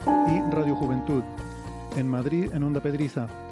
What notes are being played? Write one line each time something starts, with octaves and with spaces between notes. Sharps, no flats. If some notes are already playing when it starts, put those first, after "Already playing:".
D4 G#5